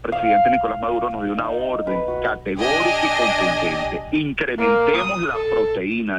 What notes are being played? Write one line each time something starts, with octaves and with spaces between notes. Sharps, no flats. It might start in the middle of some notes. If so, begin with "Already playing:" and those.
F5
D#4
B4
F#4
D4 G4 D#5 G#5
A#3
D#6
A4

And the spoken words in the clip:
presidente Nicolás Maduro nos dio una orden categórica y contundente. Incrementemos la proteína